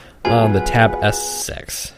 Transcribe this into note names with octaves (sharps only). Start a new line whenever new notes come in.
B2 F#3 B3 F4 G#4 B4 G#5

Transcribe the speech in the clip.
on the Tab S6.